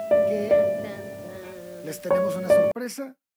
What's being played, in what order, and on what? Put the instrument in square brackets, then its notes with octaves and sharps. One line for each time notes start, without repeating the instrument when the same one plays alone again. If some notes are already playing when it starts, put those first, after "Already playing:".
Already playing: [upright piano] E5
D5
D5
C#5
D5